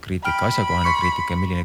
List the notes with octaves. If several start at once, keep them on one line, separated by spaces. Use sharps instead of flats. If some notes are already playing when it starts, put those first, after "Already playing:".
G5 B5 F6 D7
C6 C#6 C#7